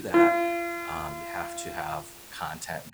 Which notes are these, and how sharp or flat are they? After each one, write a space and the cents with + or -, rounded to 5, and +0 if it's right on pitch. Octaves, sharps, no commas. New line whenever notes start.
F4 -35